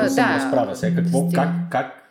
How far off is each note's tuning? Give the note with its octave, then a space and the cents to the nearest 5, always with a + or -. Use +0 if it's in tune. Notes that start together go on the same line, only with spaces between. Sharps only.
C#4 -45
F3 -25